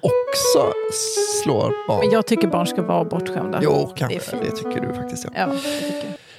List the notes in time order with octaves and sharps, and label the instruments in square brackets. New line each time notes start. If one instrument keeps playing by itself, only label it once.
[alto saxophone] B4
C#5
B4
A4
G#4
G#4
B4
E4
D4
B3
A3
G#3
F#3
B3
A3
B3
C#4
D4
D4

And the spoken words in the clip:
de också slår barn? Men jag tycker barn ska vara bortskämda. Jo, Det kanske. fint. Det, tycker du faktiskt. Ja. Ja, det tycker jag.